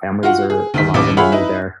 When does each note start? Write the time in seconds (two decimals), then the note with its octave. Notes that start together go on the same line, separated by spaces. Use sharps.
0.23 F4 F#4 F#5
0.50 G#4
0.74 D2 D#3 B6
0.94 A1 D#2 D6
1.17 F4 G#4 C#5 E5 F#5 B5
1.32 D#4 E4 B4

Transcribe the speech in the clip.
families or a lot of them have moved there.